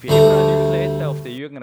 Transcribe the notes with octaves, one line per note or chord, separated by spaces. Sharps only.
D2 G3 A3 A#5